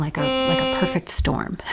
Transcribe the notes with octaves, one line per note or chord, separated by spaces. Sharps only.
C4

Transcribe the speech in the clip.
like a like a perfect storm.